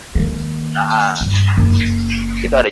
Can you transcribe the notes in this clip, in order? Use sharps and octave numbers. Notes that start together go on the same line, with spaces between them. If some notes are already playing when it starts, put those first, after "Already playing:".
D#3 A#3
G2
F#1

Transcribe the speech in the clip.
Oke. Okay. Nah, itu ada